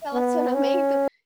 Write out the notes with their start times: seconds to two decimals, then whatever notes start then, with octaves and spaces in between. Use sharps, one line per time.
0.13 B3
0.54 C#4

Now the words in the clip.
relacionamento